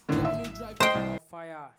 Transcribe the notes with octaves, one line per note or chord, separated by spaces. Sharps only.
A2 D3 D#3
E5
C5 D#5 G5 C6 C7
C2